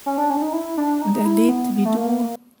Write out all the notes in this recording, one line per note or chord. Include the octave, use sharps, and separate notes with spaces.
C#4
D4
C#4
D4
D#4
E4
D4
D#4
D#4
E4
B3
A3
A#3